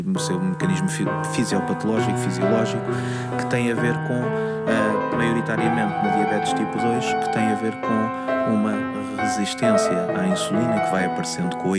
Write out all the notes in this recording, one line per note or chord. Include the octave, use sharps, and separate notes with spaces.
D#3 B4
D#3
D#3 C5
B3
B2 F#5
G3 E5
B2
B3
D#3
A3
C4 D#5
C5
B4
C5
D#3
E3 F#5
G5
F#5
G5
F#5
G5
A3 F#5
G5
F#5
G5
F#5
C4 G5
F#5
A3
F#5
G5
C4 F#5
C4 C5
C4 E5
C4
C4 F#5
A3 E5
D#5
E5
E3 D#5
D#5
E3 E5
E5
F#5
B3 F#5
B3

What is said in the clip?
o seu mecanismo fisiopatológico, fisiológico, que tem a ver com, uh, maioritariamente na diabetes tipo 2, que tem a ver com uma resistência à insulina que vai aparecendo com a